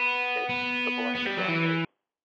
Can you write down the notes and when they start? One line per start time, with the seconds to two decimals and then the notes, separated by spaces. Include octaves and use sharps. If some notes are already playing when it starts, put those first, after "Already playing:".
Already playing: B3
0.49 B3
1.15 B3
1.26 G3
1.37 F#3
1.48 E3